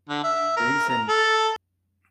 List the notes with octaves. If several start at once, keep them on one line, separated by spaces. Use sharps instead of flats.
D3
E5
A#4
A#5
A4